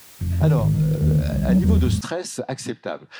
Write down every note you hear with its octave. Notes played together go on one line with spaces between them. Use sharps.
F1
D#3
G#1
D#3
D#2
D2
C2
F#3
E2
G#1